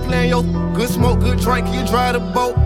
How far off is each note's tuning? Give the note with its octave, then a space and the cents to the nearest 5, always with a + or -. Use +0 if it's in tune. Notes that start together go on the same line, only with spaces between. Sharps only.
F3 -35
F3 +45